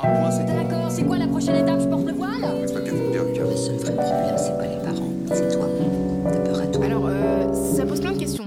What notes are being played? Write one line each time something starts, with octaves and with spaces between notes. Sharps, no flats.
B2 F#3 A#3 E5 G5
B2 F#3 A#3
D2 C#3 F#3 A#3 C#4
D2 C#3 F#3 A#3 C#4 C#5 E5
C#3 G3 B3
C#3 G3 B3 B4 D5
B2 G3 C#4 E4 B4
A#4
G4 B4
B2 G3 C#4 E4 A#4 C#5
C#3 G3 A#3 D4 B4 D5
D5 F#5
E5 G5
C#5 E5
C#3 G3 A#3 D4 B4 D5
C#3 F#3 B3 E4
C#3 F#3 B3 E4 B4 D5
D2 C#3 F#3 C#4
D2 C#3 F#3 C#4 B4 D5
C#2 C#3 G3
C#2 C#3 G3 C#5 E5
D2 C#3 G3
C#3 G3